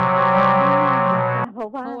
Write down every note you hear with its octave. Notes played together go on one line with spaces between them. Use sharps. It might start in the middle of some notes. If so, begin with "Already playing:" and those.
Already playing: C3 F#3
G3
F#3
B2 F#3